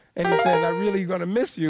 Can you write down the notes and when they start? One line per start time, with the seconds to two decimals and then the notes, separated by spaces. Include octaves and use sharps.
0.25 G4
0.32 A#4
0.39 F5
0.46 G#5
0.53 A#4